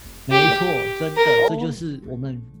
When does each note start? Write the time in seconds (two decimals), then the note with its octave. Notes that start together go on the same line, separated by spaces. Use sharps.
0.31 G4
1.17 A#4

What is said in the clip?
没错，真的，这就哦是我们